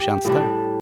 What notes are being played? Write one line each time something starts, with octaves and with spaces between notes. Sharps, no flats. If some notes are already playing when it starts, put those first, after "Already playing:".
Already playing: G4
A2 G3 D4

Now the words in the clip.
tjänster.